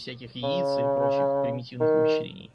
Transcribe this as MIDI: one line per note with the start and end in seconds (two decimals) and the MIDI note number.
0.43 1.55 49
1.80 2.18 51